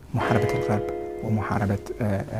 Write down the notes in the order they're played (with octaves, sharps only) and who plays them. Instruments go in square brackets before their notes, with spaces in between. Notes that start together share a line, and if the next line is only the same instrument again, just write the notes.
[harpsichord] G#2 [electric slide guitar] F4 B4